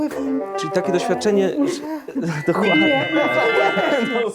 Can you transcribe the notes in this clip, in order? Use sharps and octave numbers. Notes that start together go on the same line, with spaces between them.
D2
D3
G3
G4
G3
C#3
A#3
F2
G#3
A6 B6
G6 C7 D#7 E7 F#7
D6 F#6
G6
F6 A6 E7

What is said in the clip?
zły film... Czyli takie doświadczenie. Dokładnie. Nie,